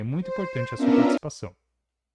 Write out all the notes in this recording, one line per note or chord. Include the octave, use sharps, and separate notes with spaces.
C5
B3 C#4 D4 F4 A#4 E5